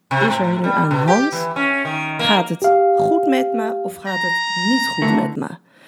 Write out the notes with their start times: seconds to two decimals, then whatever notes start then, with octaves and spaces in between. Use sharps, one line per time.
0.11 C3
0.30 A2
0.64 G3
0.91 B2
1.08 G4
1.32 E3
1.56 C#4
1.85 D#3
2.19 A#3
2.62 G4 F5
4.08 A#5
5.02 D3 E3 A3